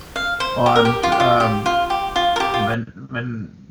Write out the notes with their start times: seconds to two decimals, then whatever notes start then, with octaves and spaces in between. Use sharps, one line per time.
0.16 F5
0.40 C5
0.66 G4
0.76 A#4
0.85 G4
1.03 F4
1.12 G4
1.20 F4
1.40 G4
1.66 F4
1.90 G4
2.16 F4
2.36 A#4
2.40 G4
2.54 F4